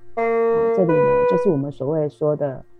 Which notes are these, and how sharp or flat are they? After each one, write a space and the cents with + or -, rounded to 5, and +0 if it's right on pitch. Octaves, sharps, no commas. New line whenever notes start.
A#3 -30
B4 -5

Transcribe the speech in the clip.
哦，这里呢，就是我们所谓说的